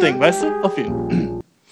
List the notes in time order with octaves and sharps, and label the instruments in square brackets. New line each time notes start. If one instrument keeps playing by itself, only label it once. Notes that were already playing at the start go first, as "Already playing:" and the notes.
Already playing: [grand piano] G#2 G3
[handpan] G4
G4
G#4
[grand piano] A#1 A#2 G3 C#4 G4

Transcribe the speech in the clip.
Ding, weißt du? Auf jeden Fall.